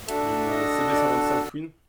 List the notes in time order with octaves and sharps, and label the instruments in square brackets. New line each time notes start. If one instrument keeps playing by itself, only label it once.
[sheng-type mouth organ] D4 F#4 A4 E5
D5
D#5
D5